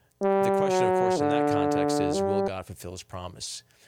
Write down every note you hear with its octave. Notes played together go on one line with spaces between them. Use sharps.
G3
F#3
D3
G3